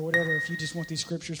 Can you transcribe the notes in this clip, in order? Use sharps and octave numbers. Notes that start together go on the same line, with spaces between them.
A#6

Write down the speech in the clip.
whatever, if you just want these scriptures